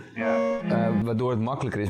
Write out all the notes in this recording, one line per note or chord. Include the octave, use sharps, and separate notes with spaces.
A#3 C#5
F3 G#3